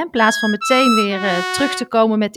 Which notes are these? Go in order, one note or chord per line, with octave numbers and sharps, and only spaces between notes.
G#6
E6
F#4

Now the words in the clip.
In plaats van meteen weer uh, terug te komen met